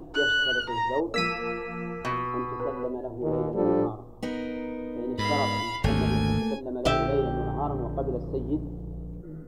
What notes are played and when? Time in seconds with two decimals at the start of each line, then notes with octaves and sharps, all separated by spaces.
0.15 F#6
0.70 A#5
1.14 F3 A#3 E6 B6 D#7
2.05 B2
2.60 B4
3.21 D#2
3.54 F3 G3 D4 A4
4.23 B3 D#4 A#4
5.18 G#2 F5 B5
5.84 G#1 D2 A3 A#3 G#5
6.85 A#1 D3 G4 E5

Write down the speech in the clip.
يشترط الزوج أن تسلم له ليلا ونهارا. فإن اشترط أن تسلم له ليلا ونهارا وقبل السيد